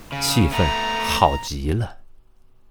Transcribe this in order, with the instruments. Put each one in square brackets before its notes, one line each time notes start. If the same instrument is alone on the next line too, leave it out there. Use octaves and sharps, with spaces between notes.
[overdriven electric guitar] C#3
[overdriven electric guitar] A3 B3 [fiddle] A#5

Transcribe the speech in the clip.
气氛好极了。